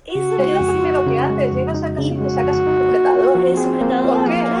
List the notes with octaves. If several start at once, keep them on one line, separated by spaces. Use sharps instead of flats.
C#3 F#4
G#3
F2
D#4
C#3
G#3
F2
D#4
C#3
G#3 F#4
F2
D#4
A#3
F4
F3
C4 G#4
A#3
F4
F3 A#3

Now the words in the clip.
eso. Es lo primero que haces, llegas a casa y, te sacas el sujetador. El sujetador, ¿Por qué?